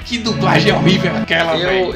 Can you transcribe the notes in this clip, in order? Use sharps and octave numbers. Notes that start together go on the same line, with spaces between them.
C#3 E3 A3 C#5